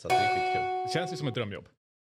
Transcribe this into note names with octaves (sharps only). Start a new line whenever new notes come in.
F#4